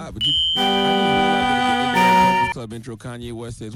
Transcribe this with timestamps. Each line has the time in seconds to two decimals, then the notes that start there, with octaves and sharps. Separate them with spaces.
0.21 F#7 G7
0.57 G3 B3 G5
1.94 F#3 A#5 A6 D7